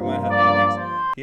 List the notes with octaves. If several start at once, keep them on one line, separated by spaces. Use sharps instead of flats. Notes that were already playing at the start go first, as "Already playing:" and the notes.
Already playing: G2 F3 A#3
D5
C5